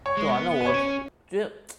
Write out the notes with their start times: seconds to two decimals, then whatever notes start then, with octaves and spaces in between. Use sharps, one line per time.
0.06 C#5
0.18 G#3
0.29 B3
0.51 B3
0.61 B4
0.66 C#5
0.74 C#4